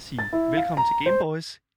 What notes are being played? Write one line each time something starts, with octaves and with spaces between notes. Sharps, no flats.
A6
E4
F5
A#5
C5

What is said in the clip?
sige velkommen til Gameboys.